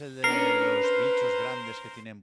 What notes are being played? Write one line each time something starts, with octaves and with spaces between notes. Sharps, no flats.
C#4 D4 A#4 B4 C7
C5